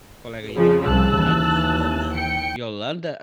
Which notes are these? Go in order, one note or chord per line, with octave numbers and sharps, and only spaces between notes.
F2 C#3 F3
C2 C#3 F3 A5 E6 F#6
D#2 E3
G5 C#7